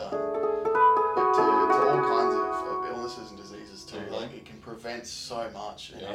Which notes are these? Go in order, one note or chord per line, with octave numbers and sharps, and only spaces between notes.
A3 D4 G#4
A4
G#4
A4
B4
G#4
F#4
A3 C#4 E4 G#4
F#4
G#4
F#4